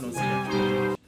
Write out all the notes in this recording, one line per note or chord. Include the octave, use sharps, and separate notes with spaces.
C3 G3 G#5
B2 G3 D#4 C5